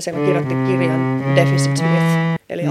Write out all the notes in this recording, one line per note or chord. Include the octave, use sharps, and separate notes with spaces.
D3
C3
C#3
E3